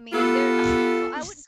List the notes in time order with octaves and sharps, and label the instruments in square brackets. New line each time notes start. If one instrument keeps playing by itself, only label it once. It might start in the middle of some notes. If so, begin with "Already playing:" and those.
[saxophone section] B3 F4 G4 A4